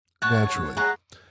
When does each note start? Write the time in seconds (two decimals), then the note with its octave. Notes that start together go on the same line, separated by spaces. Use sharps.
0.22 C#5 F#5 A5
0.77 G#4 C#5 F#5 A#5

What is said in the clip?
naturally.